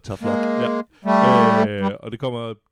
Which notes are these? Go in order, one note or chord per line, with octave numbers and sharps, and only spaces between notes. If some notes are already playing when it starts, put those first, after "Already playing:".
G#3 A#3
G3 A3
G3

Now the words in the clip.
Tough luck. Øh, og det kommer